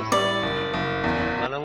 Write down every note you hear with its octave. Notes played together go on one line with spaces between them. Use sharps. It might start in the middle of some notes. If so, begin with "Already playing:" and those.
Already playing: A2
G3 D5
F#1
F#1
E2